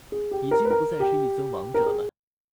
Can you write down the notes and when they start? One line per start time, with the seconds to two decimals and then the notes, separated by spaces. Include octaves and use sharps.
0.12 G#4
0.31 G4
0.51 A#4
0.65 B4
0.70 A#4
1.00 G4
1.74 A#4
1.86 G#4